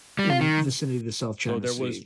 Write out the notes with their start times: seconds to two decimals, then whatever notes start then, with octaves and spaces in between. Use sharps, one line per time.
0.19 G3
0.30 F4
0.41 D#3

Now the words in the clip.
in vicinity of the South China So there Sea.